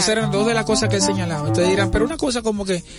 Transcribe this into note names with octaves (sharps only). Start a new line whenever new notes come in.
D3
A3 C4
D3
A3 C4
A2
G3 D4
A2
G3 D4
A2
F3 A3 D4
A2
F3 A3 D4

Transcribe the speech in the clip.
esas eran dos de las cosas que él señalaba. Entonces dirán, pero una cosa como que